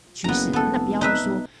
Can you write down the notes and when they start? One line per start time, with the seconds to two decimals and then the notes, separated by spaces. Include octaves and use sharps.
0.24 F#1 B3 A#5
0.53 B3 A4
0.71 F1
1.01 D#4 B4 E5
1.23 B1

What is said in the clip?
趋势嘛。那不要说，